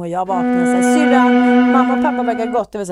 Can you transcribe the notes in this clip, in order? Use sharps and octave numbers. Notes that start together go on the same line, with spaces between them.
B3 F#5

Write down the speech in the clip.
och jag vaknade och sa syrran, mamma och pappa verkar ha gått, det var så